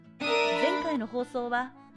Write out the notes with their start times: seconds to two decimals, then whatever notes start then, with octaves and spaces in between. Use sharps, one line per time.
0.21 D4 A#4 E5 D#6
0.59 B5